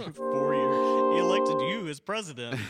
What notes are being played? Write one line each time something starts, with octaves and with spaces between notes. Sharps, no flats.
A#3 D4 G4 C5